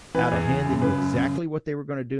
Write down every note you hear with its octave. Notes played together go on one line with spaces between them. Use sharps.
E3 B4
E2 G#4
C#3
F#2
C#3 B4
F#2
C#3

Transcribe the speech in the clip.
out of hand. They knew exactly what they were going to do.